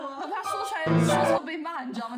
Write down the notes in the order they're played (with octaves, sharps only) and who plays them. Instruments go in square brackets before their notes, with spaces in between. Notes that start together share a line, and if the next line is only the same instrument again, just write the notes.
[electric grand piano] G5 D6 D#6
[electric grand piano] A2 F3 A#3 [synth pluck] E3
[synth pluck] D5 F#5 A5
E4 C#5 G5